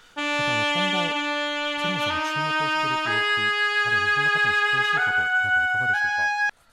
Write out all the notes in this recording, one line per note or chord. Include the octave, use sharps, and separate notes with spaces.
D4
D4
D#4
G#4
F#5
G#5